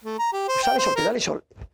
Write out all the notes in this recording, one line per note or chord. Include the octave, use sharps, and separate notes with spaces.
A3
A#5
G4
C5
G5
C5
A#4